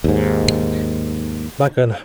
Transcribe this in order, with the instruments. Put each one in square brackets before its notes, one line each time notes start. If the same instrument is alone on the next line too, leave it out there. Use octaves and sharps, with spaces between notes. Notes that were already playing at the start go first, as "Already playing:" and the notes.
[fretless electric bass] D#2 G#2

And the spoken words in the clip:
Bacana.